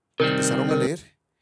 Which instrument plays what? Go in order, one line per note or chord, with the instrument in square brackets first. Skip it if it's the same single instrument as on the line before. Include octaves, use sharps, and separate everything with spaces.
[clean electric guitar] C3 D#3 G3 C4 [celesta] A#4
[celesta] A#4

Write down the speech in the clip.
empezaron a leer